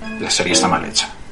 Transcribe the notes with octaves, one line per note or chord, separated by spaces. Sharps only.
A3 G#6 D#7
F3 G#3 C4 E4 A#4 C#5
A3